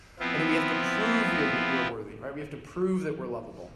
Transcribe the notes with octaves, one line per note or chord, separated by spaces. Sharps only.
F3 B3 C4 E4 F4